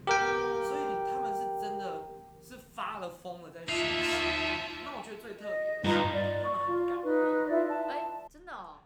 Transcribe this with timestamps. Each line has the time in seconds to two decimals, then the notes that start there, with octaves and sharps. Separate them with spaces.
0.07 G4 A#4 G5
3.69 D#4 F4 E5 F5 A5
5.38 D#5
5.84 G2 D#4 F4 B4
6.12 D5
6.44 D5 C#6
6.67 F4
7.03 D#4 B4
7.49 E4 F4 D5 E5
7.68 A5